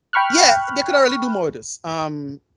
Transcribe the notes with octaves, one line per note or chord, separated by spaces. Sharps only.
G5 B5 C#6 F6 F#6